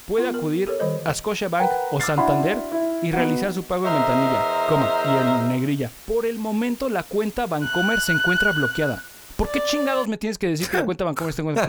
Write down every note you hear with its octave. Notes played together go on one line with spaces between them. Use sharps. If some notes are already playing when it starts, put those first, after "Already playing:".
B3 F4
A#4
G4 A4 A#4 C#5
D#3 G3 C5 D#5
A#4 B4 F#5 G5 A#5
D6 E6 F6 A6 C7
D4 E4 F#4 F#5 B5 C6
E4
B3 D#4 F#4
E2 A#4 C5 D#5 E5
F#6
D5